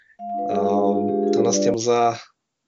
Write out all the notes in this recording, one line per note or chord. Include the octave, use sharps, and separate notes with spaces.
G#3 F5
F5
D4 F4 B4
G#3 G#4
D4 F4
G#3
D4 F4
G#3 G4
D4 F4 G#4
G3 B4
D4 F4 D5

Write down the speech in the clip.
Um, então nós temos a